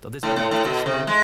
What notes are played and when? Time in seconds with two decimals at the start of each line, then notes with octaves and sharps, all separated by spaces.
0.23 A2
0.36 A2
0.51 A2
0.65 B2
0.86 C3
1.07 G#3